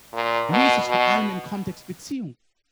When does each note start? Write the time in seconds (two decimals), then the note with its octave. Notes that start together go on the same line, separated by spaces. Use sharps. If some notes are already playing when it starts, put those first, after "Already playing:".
0.14 A#2
0.51 B2
0.88 B2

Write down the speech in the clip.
lies es vor allem im Kontext Beziehung.